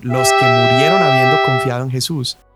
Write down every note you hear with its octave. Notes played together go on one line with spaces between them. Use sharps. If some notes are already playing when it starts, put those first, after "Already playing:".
G4 E5